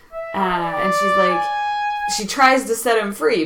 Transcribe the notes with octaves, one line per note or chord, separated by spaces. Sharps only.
E5
D5
G#5